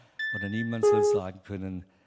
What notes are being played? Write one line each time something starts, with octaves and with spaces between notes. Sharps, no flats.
A6
G#4